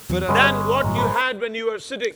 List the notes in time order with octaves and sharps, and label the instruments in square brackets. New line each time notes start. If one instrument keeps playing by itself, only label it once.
[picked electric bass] E2 F#3
[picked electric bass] G1 G3 [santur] G#3 B3 C#4
[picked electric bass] G1 A2 F#3 [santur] A#5
[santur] A#3 B4 C5